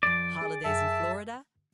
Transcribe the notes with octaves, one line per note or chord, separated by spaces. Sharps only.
F2 F3 D5
G#4
F#2 G#4 E5 A5